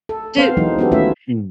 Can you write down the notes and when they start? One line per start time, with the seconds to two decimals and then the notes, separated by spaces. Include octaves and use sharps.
0.09 A4
0.37 B3 C4 C5 F5
0.57 E3 F#3 G#3 A#3 D#4
0.78 B3 C#4 F#4 G4 A4
0.92 D#3 A3 C#4 E4 F4 E5